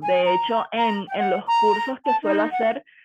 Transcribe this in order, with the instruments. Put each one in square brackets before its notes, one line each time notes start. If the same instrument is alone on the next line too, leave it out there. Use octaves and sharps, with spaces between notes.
[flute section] G#5
A#5
A#5
G5
F#5
A#5
A5
D#4
F#5